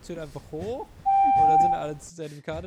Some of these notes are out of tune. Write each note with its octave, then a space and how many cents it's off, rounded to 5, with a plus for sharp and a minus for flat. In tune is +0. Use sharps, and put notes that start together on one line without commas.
G5 +5